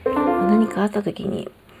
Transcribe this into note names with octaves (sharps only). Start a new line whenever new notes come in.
C4
D4
F4